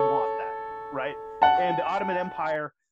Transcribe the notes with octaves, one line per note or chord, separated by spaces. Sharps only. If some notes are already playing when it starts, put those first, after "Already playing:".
Already playing: A4 C#5
F#5 A5